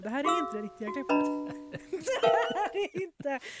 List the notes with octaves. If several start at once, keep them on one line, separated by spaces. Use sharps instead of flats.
F#4 G#4 F5 E6
F#4
D4 B4 D#5 A#5 B5
A#4 B4 E5 F5 G5 A5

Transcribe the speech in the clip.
Det här är inte det riktiga klippet. Det här är inte...